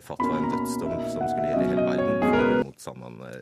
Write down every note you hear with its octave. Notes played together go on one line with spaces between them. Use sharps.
B2 A#3 C#4 B5
A#5
B5
B2 A#3 D#4 E5
E5
F#5
E5
B2 F#3 C#4 D#5
D#5
C#5
B2 G#3 C#4 G#4
A#4
B4